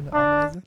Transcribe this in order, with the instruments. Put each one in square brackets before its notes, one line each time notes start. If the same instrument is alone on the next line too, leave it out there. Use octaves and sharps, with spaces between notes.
[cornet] D4